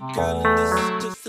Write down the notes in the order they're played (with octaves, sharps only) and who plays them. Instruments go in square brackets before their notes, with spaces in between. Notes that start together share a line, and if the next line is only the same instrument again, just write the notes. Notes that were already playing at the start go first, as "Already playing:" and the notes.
Already playing: [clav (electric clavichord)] C3
E2
A3
F#3